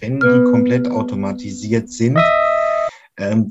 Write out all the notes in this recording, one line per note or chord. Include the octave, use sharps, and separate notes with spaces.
B3 B4 F6
D#5 E5 D#6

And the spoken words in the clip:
wenn die komplett automatisiert sind, ähm,